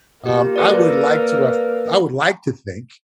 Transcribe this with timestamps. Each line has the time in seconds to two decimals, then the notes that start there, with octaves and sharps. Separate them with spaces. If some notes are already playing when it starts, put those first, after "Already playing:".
0.26 A#3 F4 G4
0.56 A4 B4 D5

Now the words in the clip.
Um, I would like to have. I would like to think